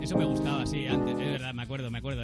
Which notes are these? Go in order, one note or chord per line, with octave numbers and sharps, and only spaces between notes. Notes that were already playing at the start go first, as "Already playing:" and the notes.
Already playing: C3 D#3 G#3 C4 D#4
C3 D#3 G#3 C4 D#4
B2 G#3 D4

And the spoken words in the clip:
Eso me gustaba, sí, antes. Es verdad, me acuerdo, me acuerdo.